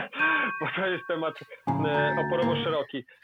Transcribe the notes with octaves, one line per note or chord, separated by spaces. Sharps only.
C#6 G6 D#7
F2 A2 C#3 G#5 A#5 B5
D2 A#5 G6 A6
C#2 G#2 A#3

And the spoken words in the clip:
bo to jest temat e, oporowo szeroki.